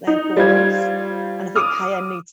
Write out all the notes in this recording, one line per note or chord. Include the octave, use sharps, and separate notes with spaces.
D#4
G3 F4 C5 G#6
D6 D#6 F6